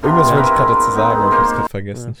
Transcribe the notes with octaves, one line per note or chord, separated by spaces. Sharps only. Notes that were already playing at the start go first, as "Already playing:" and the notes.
C3 B3 D4 F4
E4 A#4 B4
G#3
B3 C4 D#4
G#3
A#3 F4 C5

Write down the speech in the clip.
Irgendwas ja. wollte ich gerade dazu sagen, aber ich habe es gerade vergessen.